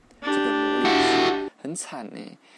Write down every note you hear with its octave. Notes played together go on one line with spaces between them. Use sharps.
D4 G4
E4 F#4